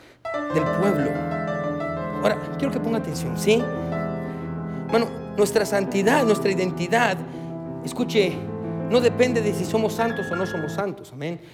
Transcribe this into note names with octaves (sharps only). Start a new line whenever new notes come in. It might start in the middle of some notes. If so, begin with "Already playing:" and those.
E5
D4 D5
E2 C5
E5
G#3 D5
D3 E5
D4 F5
E2 F5
G#3 E5
D3 D5
D4 D5
E2 E5
G#3 C5
D3 C5
D4
E2
G#3
D3
C4
E2
G#3
C3
C4 D5
E2
G#3 E5
C3
C4
E2
G#3
C3
C4 G#5
E2
G#3
C3
E4
C3
B3
E3
E4 D6
C3
B3
E3
E4
C3
B3
E3
E4
C3
B3
E3
C4
G#2
A3
E3
C4
G#2
A3
E3
C4
G#2
A3
E3 A6
C4 G#6
G#2
F6
A3 G#6
E3